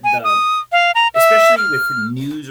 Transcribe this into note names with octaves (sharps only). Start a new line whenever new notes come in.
G#5
D#6
F5
A#5
E5
F6